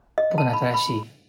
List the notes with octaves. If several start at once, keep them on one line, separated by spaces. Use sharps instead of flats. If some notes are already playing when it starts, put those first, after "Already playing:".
D#5
A5
B5
B5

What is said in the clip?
僕の新しい